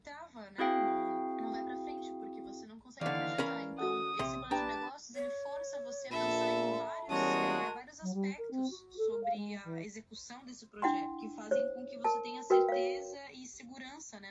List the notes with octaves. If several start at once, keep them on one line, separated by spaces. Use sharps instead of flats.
C4 E4 F#4 G#4 F5 G5
D#2 D3 E3 D5 F5
C#4 A#4 B5
F#4 A4 F#5 D#6
A#1 C3 C6
D4 G4 B4 G5 A5 A#5
C#5
A#1 A#2 A4 E5 B5
E2 G3 G#3 C#4 F#4 A#4 A5 D#6
F#3
G3
A#4
C4
F#4
A4
A#4
F5
G#3
E3
D4 E4 F#5 G5 C6
C5 C#5
A#4 A5
F#4 A#4 B4 G5
C#5 F5